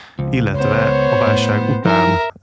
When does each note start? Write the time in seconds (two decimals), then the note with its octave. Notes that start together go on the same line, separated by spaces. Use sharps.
0.19 C#2 F3
0.56 B3 C5 C#5
1.27 A2
1.85 F3 D#4 E4 A#4 E5 G#5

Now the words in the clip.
illetve a válság után